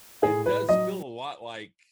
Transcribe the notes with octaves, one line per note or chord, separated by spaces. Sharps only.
A2 G#4
B4
F#3 D#5